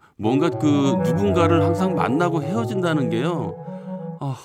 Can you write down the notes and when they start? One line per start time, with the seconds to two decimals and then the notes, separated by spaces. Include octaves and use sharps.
0.20 B2
0.52 A2
0.63 B2
0.73 G3
0.83 F#3
0.98 E3
1.15 G2
1.25 F#2
1.35 G2
1.78 F#3
1.88 E3
1.99 D3
2.09 C#3
2.41 A2
2.55 B2
2.72 B2
2.82 E3
2.93 E3
3.34 E3
3.45 D3
3.55 E3
3.66 F#3
3.87 F#3
3.97 E3